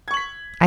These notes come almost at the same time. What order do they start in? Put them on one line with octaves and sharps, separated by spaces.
G#6 C#6 F#7 B6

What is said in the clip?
I